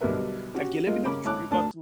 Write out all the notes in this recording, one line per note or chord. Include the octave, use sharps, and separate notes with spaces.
B1 D3 G3 A#4 B4 E5
C#4 F#4 G4
G3 G#3 F4 A#4 D#5
C#3 A#3 C#4 B5 D6
G#1 E4 C#5 A5 D6 F#6
D2 A#3 D4 A5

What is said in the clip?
bilmiyorum. Ya gelebilir çünkü baktım